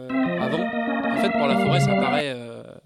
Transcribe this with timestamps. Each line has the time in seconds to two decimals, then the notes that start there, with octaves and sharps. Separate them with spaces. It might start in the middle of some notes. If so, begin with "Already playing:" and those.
0.09 C4 E5
0.23 F3 D#5
0.38 A3 D5
0.51 D#5
0.57 A#3
0.73 A#3
0.87 C#4
1.04 A#3 D#5
1.16 E5
1.19 A#3
1.27 E5
1.34 A#3 F5
1.50 G3 F5
1.67 C#3
1.82 G3
1.98 B3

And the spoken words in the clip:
avant. Et en fait, Port-la-Forêt, ça paraît